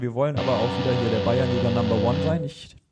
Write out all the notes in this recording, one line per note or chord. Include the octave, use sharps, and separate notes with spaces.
F#2 G3 B4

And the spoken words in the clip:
wir wollen aber auch wieder hier der Bayernjäger Number One sein? Ich